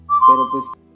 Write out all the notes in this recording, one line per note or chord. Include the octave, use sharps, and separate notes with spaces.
D6
C6